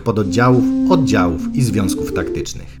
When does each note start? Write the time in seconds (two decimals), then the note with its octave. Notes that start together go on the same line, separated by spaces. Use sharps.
0.23 C4
0.52 C4
1.39 A#3
1.53 A#3
1.68 C4
1.82 D4
1.96 A4
2.11 G4
2.20 E4
2.25 F4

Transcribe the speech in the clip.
pododdziałów, oddziałów i związków taktycznych.